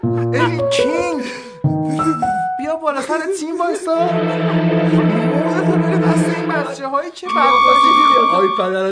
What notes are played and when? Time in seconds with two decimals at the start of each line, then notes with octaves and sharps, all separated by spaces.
0.03 A#2
0.59 C#5
0.79 B4
0.98 B4
1.64 D#3
1.99 E6
2.22 F#5
3.92 E3 F3 D#4 E4 A4
7.31 C#6 D6